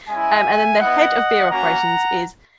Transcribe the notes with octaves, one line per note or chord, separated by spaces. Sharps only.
G#3 C#4 E4 E5 G#5
B3 E4 D#5 F#5
A#3 C#4 F#4 F#5 A#5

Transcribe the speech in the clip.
Um, and then the head of beer operations is